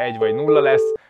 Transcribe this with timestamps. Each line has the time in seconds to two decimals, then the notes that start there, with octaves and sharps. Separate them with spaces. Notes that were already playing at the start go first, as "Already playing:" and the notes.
Already playing: G5
0.21 A4
0.48 A4
0.55 G4
0.72 A4